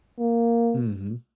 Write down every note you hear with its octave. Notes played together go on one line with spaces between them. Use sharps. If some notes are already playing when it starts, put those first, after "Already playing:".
A#3